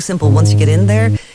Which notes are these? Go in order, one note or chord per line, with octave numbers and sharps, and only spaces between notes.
G#2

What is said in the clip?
simple. Once you get in there,